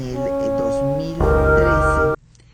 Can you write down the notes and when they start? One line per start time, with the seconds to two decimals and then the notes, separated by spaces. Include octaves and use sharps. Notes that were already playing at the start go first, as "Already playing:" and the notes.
0.14 C#4
1.20 F#1 C#2 D#4 G4 A#4